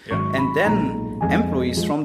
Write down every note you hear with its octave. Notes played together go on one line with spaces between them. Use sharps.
G#1 G#2 F#3 C#6
B5
B1 A#2 G#3 A#5
F2 F3 G#3 G#5
F3 G#3